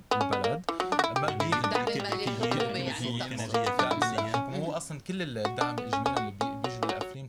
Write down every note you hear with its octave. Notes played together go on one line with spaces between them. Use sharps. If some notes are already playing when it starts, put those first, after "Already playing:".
B3
C#4
B3
A#3
E3
F#3
D4
F#4
E4
G4
F#4
E4
D4
D4
B3
A#3
G3
F#3
G3
A#3
G3
A#3
A#3
B3
D4
E4
F#4
E4
C#4
F#4
D4
B3
C#4
C#4
F#4
C#4
F#3
E3
F#3
F#3